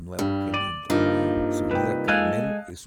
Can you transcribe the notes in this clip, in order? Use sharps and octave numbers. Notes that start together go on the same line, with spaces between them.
G2 G3
D5 D#7
G2 F3 A#3 D#4
C2 B4 G5
G#3 A4 D#5 F5 G#5 F#6